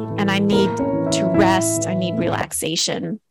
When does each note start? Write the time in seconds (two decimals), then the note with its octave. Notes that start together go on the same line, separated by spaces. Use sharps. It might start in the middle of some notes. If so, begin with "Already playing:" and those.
Already playing: A2 A3 A4
0.10 E3
0.51 A2 A#3 A#4
0.79 C#4 C#5
0.93 E3
1.06 E4 E5
1.34 A2 E4 E5
1.76 E3
2.17 A2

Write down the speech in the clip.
and I need to rest. I need relaxation.